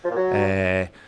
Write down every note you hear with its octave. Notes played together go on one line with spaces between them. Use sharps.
F3
A#2
F#3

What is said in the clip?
Uh,